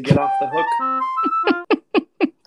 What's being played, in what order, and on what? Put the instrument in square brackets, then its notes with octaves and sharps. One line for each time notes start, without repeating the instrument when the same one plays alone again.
[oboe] G5
A5
A#5
C4
C6
E6
E6
F4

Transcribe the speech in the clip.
get off the hook?